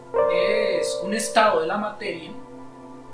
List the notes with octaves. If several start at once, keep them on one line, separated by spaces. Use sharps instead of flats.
A#4 C5 D5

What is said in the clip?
es un estado de la materia